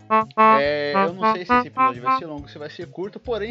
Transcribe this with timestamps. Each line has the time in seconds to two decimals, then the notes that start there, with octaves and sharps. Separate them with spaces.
0.11 A3
0.38 A3
0.95 G3
1.22 A3
1.50 B3
1.78 C4
2.06 C4